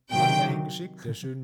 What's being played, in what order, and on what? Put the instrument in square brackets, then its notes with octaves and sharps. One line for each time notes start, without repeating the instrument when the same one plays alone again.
[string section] C3 D#3 F#3 G5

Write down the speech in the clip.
Mann dahin geschickt, der schön